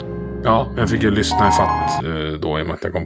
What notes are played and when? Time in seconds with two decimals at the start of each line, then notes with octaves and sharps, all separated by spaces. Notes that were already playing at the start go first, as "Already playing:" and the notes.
Already playing: C2 A#2 F3 G#4 C5
0.80 D#2 D#3 A#3 C#4
1.31 F#5 A#5
1.43 G#5 C6
1.56 G#5 C6
1.69 G#5 C6
1.81 C3 D#3 F5 G#5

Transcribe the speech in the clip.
Ja, jag fick ju lyssna i fatt eh, då i och med att jag kom